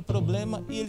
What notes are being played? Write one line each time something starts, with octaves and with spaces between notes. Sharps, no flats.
A2
F3
C#4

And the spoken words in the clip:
problema e ele